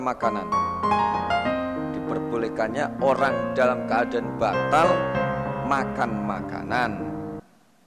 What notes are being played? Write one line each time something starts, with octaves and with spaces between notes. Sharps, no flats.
G#3 C6
F2 C#6
G#3 C6
G#5
A#5
F2 G#5
F5
C4 D#5
D#3
D#3
C4
A#2
F3
C5
A#2 C#5
A#3
C4
C2
C2 C5
C2 C#5
C#2 C5
C#3
G#3
C#2
G2
G#1
D#3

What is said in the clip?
makanan. Diperbolehkannya orang dalam keadaan batal makan makanan.